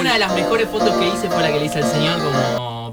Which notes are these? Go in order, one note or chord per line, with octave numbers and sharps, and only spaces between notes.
F4
G2 F3 C4 D#4
A#2 F3 A#3 D#4 F4
G4
F4
A#2 F3 A#3 D#4
A#2 F3 A#3 D#4
A#4
G#4
G4
A#2 F3 A#3 D#4 F4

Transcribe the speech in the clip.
una de las mejores fotos que hice fue la que le hice al señor como